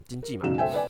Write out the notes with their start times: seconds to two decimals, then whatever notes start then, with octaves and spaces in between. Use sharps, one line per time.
0.23 A#4
0.43 E1 F#2 C#3 F#3 D#4 E7
0.58 A4 C5 E5 G5 G#5
0.73 B4 D5 G#5